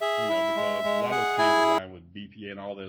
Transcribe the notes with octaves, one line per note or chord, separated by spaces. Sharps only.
G#4 E5
E4
G#3
G#3
G#4 F#5
E4 G#5